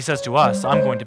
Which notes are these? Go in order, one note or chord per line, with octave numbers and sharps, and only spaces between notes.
C#5
G3 C5
C#5
G#3 C5